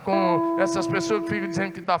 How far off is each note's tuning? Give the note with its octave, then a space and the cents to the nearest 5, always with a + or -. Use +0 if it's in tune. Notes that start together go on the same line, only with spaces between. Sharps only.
E4 +20